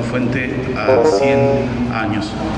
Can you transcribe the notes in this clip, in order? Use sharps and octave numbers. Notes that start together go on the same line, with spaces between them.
C3
A#2
D#3
G2
C#3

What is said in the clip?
Fuente a 100 años,